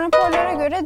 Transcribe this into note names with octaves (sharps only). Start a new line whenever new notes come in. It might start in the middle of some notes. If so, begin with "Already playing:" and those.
B4 D#5
B2 F#3 A3